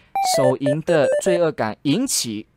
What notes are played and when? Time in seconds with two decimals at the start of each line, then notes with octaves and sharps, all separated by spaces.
0.15 G5
0.25 F#5
0.34 E5
0.44 D5
0.66 D5
0.89 C5
1.04 C5
1.12 D5
1.26 D5